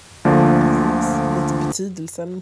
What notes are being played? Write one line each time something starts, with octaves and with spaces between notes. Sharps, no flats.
D2 D3 F3 A#3 D4